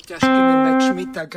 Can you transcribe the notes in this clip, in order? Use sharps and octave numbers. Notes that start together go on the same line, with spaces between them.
C4